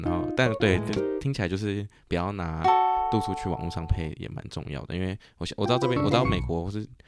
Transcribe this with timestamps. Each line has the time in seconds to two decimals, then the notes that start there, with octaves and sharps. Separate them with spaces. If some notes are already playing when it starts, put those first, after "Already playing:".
0.06 D#4 F4
0.45 A#4 C#5
0.60 F4 B4
0.72 A2 G#3 G#4 A5
0.96 D#4 G4 A#4 C5
2.64 F#4 A4
5.64 F4 G5
5.82 F4 B4 C5 B5
5.96 F#2 C#3 D4 C#6 E6
6.10 C#3 E4 F4 B4 C7
6.25 G#1 G2 D#3 F3 C#6 C#7
6.37 B1